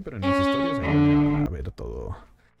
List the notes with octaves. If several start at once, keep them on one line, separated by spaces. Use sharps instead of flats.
C#4
D3